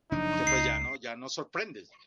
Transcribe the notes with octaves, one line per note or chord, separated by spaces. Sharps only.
F#1 F3 D4 D#4
C#2 C7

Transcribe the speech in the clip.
ya pues ya no, ya no sorprendes.